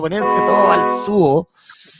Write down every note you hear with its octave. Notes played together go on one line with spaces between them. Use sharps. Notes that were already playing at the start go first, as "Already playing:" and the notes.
G#3 B3 F#4 B4